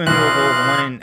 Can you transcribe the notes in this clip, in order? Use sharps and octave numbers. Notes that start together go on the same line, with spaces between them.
B1 E3 D#5 F5 C6 F#6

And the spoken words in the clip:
in Louisville, the one in